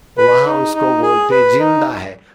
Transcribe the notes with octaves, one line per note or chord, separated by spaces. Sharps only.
B4
D#4
D#4
G#4
B4
D#4